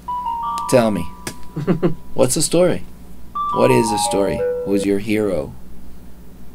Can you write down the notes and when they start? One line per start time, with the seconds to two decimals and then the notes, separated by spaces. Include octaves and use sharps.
0.08 B5
0.18 B5
0.25 A#5
0.43 D6
0.61 B5
3.35 D6
3.53 B5
3.69 A#5
3.88 G#5
4.05 D5
4.39 B4